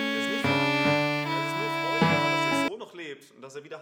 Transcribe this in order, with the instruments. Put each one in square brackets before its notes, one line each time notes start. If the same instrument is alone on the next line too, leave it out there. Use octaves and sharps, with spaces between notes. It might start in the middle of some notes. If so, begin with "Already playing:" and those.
Already playing: [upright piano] A3 [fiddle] C#4
[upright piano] C#3 [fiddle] D4
[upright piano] D3
[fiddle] E4
[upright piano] E3
D3
C#4